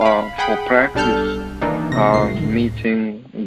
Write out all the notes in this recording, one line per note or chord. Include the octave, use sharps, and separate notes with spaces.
F5 B5
G#4 F#5 G5 B5
B1 G3 D4 A4 F6 G6
D#3 E3 A#3 D4 D#4
C3 A#6
C#2 A2 C7